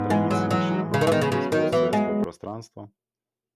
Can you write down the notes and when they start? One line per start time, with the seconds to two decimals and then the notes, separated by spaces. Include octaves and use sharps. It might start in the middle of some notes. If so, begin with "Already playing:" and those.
Already playing: G#2 B3
0.10 E3 G#3
0.30 F#3 G#3
0.50 E3 F#3
0.71 E3
0.91 C#3 G#3
1.01 D#3
1.07 E3
1.11 D#3 B3
1.21 C#3
1.32 C#3 F#3
1.52 D#3 F#3
1.72 E3 B3
1.92 G#3 F#4